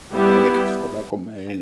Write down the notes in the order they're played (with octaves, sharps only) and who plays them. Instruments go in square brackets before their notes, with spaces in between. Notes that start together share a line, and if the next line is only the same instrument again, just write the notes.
[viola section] G3 B3 E4 G4